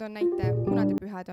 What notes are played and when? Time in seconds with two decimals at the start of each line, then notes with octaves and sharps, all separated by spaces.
0.21 F4
0.32 G4
0.43 A#2 G#4
0.67 G3 D4 G4